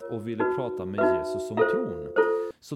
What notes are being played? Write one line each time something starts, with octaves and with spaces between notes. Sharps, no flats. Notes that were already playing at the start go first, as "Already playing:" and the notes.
Already playing: F4 A#4 C#5
D#4 F#4 B4
D#4 F#4 B4 E5
F4 A4 C5 F5
F4 A4 C5